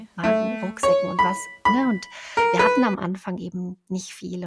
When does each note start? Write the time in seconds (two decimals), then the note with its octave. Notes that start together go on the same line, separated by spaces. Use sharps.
0.24 A3
0.83 C#5
1.19 B5
1.65 B5
2.37 A#4
2.59 B4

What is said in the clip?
und Markenrucksäcken und was. Ne? Und wir hatten am Anfang eben nicht viel.